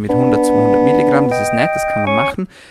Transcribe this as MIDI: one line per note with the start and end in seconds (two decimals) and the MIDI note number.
0.09 1.65 59
0.09 1.26 62
1.32 2.05 75
1.32 2.05 79
2.07 2.30 61
2.07 2.30 80
2.07 2.30 85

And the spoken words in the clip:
mit 100, 200 Milligramm, das ist nett, das kann man machen.